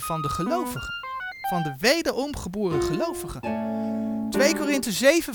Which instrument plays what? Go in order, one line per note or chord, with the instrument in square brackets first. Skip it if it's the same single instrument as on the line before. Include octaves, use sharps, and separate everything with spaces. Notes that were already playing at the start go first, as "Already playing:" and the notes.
[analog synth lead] D#6
B3
F6
C5
F#5
C7
G5
[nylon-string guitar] F4 D#5 E5 F#5
A2 A3 C#4 D5 G#5 A5
G3 G#3 D4 F#4 G4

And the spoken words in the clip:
van de gelovigen. Van de wederomgeboren gelovigen. 2 Korinthe 7